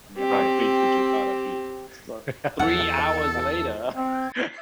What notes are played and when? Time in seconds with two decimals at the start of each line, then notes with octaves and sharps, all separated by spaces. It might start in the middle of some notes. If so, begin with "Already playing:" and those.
0.18 C4 G4
2.59 E2 A4 F#5
3.97 C4